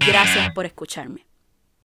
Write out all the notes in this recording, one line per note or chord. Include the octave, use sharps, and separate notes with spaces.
C#3
A2
F#2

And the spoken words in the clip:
gracias por escucharme.